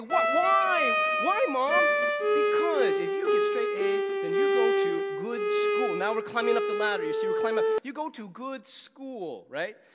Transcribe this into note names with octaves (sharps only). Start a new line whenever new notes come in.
E5
D#5
D5
G#4
G4
G#4
G4
G4
G#4
G#4
A4